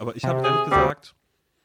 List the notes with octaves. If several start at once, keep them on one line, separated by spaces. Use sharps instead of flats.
C3
G#4
D2 C3 G3 C4